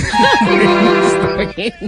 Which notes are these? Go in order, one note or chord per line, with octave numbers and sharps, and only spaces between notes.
G#5 A#5
E3 G3 F4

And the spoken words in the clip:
bueno, está bien.